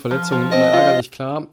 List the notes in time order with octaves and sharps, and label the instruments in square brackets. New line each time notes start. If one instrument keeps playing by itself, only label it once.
[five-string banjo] F3
F3
[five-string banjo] C4 [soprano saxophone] D#5
[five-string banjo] F4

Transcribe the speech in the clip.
Verletzungen immer ärgerlich, klar.